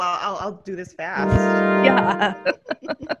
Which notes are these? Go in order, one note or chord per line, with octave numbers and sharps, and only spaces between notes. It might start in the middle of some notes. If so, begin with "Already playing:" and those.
G3 A3 D#4 F4 A#4